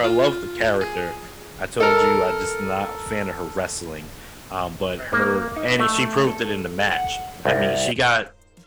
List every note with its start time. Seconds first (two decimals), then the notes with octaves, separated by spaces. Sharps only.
0.04 F4
0.81 G#4
1.80 A4 A#4
5.13 A#3
5.56 D#4
5.79 A3
6.27 A4
6.92 F#5
7.45 C2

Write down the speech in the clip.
I love the character. I told you I just not a fan of her wrestling. Um, but her and she proved it in the match. I mean, she got